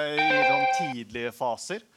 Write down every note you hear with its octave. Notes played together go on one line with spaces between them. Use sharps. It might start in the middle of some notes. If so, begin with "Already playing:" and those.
G5
C5
G5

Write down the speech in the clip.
i noen tidlige faser.